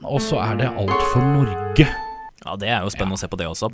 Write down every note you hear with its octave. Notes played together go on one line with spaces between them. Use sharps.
A3
A#2
G#4 A4 C#5 F#5 C6
A5